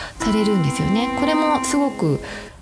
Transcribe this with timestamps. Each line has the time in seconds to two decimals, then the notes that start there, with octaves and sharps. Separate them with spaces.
0.20 F2 G#2 D3 C4 E4 B5 E6
0.54 B3
1.88 C#3 G#3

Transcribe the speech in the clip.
されるんですよね。これもすごく、